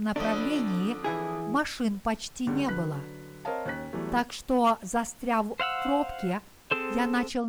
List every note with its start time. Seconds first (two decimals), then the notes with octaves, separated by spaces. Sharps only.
0.16 F2 D3 A3 D4
1.04 E3 E4 G#4
2.47 C#2 D3 G3
2.68 D3 F#3 B4 F#6 B6
3.45 C4 A#4 C#5 D#5 F5 A5
3.65 D#2 C#4 F#6 B6
3.93 E2 E3 F#3 G3 A3
5.60 C5 F5 F#5 E6
6.71 C4 G#4 A4 C5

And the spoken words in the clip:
направлении машин почти не было. Так что, застряв в пробке, я начал